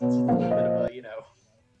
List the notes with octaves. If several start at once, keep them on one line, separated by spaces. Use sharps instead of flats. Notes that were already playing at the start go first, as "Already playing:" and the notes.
Already playing: B2 C#5
A#2 F3 F5
D#5